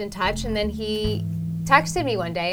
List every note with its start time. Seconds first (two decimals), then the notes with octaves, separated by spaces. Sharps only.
0.24 F1
0.63 D2
1.04 G#2 E3
1.98 A#2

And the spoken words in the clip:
in touch. And then he texted me one day